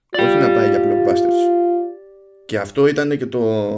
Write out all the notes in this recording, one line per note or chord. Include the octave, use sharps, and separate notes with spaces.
F4 G4 D5